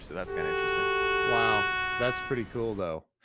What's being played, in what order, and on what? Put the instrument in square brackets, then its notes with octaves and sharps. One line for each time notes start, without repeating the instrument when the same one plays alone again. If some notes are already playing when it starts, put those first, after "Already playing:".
[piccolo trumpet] F#4 [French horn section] G4 A4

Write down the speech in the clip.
So that's kind of interesting. Wow, that's pretty cool though.